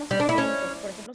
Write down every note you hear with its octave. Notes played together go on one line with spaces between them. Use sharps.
G3
D4
E4
C#4